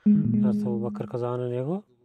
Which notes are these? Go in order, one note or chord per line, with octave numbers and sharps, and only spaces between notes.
G#3
D#3
A#2
G#3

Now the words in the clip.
Аз Абу Бакър каза на него,